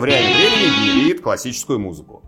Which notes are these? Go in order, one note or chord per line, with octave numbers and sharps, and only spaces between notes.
F4
F#4
G#4
B4
C#4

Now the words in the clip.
в реальном времени генерит классическую музыку.